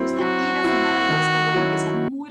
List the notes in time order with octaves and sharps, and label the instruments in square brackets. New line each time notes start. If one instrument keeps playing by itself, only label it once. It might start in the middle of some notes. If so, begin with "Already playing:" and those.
Already playing: [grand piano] F#3 C4 E4
[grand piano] F#3 [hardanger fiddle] F#4
[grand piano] C4 E4
D#3
F#3 C#4 E4